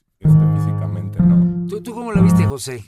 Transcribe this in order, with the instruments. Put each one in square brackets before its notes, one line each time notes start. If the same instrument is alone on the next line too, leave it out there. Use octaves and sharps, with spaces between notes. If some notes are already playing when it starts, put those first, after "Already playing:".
[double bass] G#2 [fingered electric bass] D#3
[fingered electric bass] F3
[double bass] G#2 [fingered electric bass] F3